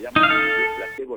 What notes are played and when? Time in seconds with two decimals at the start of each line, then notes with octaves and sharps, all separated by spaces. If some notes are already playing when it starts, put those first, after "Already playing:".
0.16 D#4
0.23 F5
0.30 A4